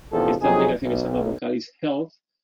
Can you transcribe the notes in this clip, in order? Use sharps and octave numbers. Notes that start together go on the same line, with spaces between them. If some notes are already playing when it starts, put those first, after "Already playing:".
A#1 E2 G#2 C3 F3 A4
F2 C3 F#3 D#4 G#4
B1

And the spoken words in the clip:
esta aplicación que se llama Vocalis Health,